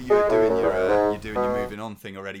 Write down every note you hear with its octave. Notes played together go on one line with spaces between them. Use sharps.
G#3
A2
F#2
E2
F#2
G#2
B2